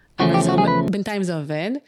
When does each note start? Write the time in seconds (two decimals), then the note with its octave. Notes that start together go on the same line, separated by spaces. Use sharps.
0.20 E2 C#3 F3 A3 C#4 F#4
0.34 G4
0.49 F#4
0.58 G#4
0.68 B4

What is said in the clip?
אבל זה, בינתיים זה עובד,